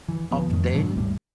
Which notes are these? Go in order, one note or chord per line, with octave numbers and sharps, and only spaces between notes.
E3
D1 F3 B3
F2 A2 D#3
G#2 B2 D3 F#3
G#1 D#2 A2 G3